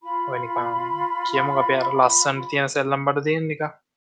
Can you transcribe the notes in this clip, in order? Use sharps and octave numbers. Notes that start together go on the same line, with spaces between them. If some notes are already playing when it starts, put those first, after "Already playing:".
F4 B5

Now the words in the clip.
ඔය නිකන් කියමු අපි අර ලස්සනට තියෙන සෙල්ලම් බඩු තියෙන නිකන්.